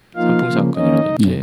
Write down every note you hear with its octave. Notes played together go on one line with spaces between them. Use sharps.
F3 A#3 D#4 F4 F5
C#3 F3 A#3
D#3 A#3 C#4 D#4 D#5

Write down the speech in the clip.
산풍 사건이라든지 네.